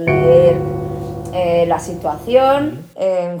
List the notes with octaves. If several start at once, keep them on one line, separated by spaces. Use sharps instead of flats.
D1 G1 F#4 C#7 D7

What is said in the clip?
leer eh, la situación en